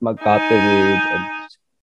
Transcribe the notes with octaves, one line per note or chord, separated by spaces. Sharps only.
D#4 G#5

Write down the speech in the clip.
mag-copy read and